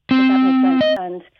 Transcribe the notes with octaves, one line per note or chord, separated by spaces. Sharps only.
C4
D#5